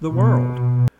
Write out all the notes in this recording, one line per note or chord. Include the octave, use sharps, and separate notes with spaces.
B2